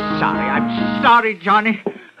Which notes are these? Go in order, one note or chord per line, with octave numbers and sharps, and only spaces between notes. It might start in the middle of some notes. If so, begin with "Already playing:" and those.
Already playing: D#3 G#3 D#4 G#4
D#3
G#3 D#4 G#4
A#2
G#3 D#4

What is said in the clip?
sorry. I'm sorry, Johnny.